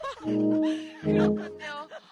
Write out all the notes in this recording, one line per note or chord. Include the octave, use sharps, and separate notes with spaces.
A#2 G#3 D#4
F2 D#3 G#3